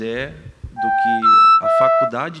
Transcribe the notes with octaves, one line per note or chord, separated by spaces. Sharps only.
G5
E6
E5